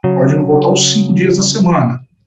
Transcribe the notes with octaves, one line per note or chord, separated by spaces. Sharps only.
C#3 F#3